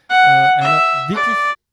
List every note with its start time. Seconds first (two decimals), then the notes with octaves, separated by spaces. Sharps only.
0.10 F#5
0.61 E5
1.14 D5